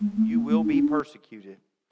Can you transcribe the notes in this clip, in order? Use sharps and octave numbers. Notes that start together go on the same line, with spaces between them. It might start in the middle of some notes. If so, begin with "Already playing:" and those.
G#3
A3
A#3
A3
D#4
C#4
D4